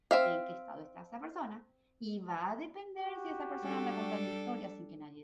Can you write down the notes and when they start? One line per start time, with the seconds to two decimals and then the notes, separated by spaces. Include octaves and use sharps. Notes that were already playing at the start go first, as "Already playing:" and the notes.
0.11 C4 E5 F5
2.95 F#4 G4
3.63 G3 D4 A4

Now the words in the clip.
de en qué estado está esa persona y va a depender si esa persona anda contando historias sin que nadie